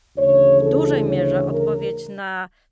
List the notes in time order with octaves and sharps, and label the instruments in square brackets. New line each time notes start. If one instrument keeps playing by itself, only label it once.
[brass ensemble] D2 C#3 E3 C#5
A4
C#5
A#4